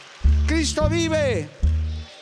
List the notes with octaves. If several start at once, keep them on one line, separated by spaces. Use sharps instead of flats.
D2
E2 G#2
D#2